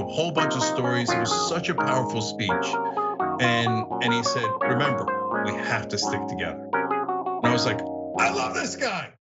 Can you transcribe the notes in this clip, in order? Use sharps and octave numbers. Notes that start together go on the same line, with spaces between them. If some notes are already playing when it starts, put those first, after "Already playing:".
Already playing: A#2 G#3 C4
C3 F3 A#3 D#4
D#4
C#4
F2 D#3 F#3 C#4 F4
G#4
G#2 D#3 G#3 C#4 A#4
C3 F#3 A#3 C#4 A#4
A#4
G#4
F#2 D#3 A#3 F#4
F4
F#4
A#2 F#3 C#4
A#4
C#5
C5
G#2 F#3 A#3 C#4 C#5
C#5
C5
A#2 G#3 C#4
G#2 F#3 C#4
C3 F#3 C#4 A#4
G#4
F#4
F#4
F#2 D#3 A#3 C#4 D#4
F#2 F3 G#3 C#4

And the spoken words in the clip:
a whole bunch of stories. It was such a powerful speech. And and he said, remember, we have to stick together. And I was like, I love this guy.